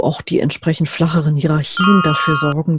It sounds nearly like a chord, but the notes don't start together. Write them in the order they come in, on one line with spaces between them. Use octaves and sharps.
F6 D#6 C#6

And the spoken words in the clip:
auch die entsprechend flacheren Hierarchien dafür sorgen,